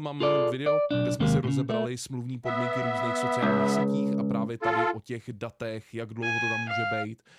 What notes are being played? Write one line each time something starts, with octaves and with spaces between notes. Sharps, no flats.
F4 G#4 A4 D5
D5
B1 E2 D4
D#2 C3 G#3 A#3
A#2 C#3
A3
B3 E5
C#2
F4 A4
G#5
F5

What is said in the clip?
mám video, kde jsme si rozebrali smluvní podmínky různých sociálních sítích a právě tady o těch datech, jak dlouho to tam může být,